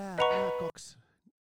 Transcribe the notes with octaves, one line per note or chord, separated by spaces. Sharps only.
B4 D#5 F#5 A#5 C#6